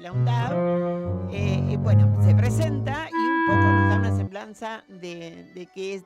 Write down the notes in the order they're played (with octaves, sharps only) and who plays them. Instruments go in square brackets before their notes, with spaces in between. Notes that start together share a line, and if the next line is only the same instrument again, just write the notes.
[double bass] B2
F3
F#2
F#1
G#2
G#2
A1
[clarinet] E4
[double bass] G2